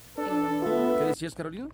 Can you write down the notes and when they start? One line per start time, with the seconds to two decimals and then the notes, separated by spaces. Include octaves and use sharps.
0.18 D4 A4 B4
0.62 A3 B3 F4 E5